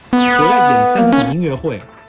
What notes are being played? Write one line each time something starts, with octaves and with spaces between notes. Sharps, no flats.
B3
A#3
C#4